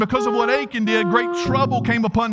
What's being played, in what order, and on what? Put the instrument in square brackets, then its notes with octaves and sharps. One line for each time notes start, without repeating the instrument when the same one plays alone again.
[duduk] G#4
F4
[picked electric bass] A2 C3 F#3